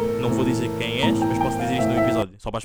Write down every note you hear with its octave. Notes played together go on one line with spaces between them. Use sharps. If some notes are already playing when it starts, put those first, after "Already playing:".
Already playing: A2 E3 A4 A#4
A2 E3
A2 E3 A#5
G5
G5
F5
A2 E3 E5
E5